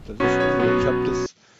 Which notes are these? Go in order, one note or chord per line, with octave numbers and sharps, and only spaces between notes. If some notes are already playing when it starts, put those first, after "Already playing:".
B2 F#3 B3 C#4
C#5
B2 F#3 B3